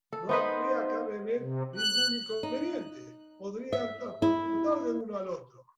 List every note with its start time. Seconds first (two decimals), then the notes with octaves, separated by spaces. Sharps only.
0.13 A4
0.29 B3 D#4 B4 C5
1.39 C3
1.76 F#6
2.43 D#4
3.73 E5
4.22 E4